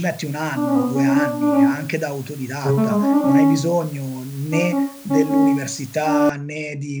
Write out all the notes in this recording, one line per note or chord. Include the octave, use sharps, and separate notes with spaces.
D4
C#4
B3
C#4
C#4
D4
D4
C#4
C#3
A3
G#3
C#4
D4
C#4
D4
C#4
C#4
C#4
D4